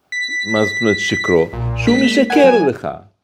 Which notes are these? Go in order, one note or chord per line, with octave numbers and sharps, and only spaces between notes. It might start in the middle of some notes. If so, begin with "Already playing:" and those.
B6
B1 A#2
G#3 A#3 D4 B6
A#4 F#5 G#5
F#3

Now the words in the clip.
מה זאת אומרת שקרו? שהוא משקר לך.